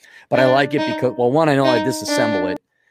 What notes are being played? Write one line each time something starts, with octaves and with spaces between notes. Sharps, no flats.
D4
D#4
D#4
D4